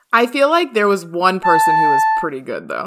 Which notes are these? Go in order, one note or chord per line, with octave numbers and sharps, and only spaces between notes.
A5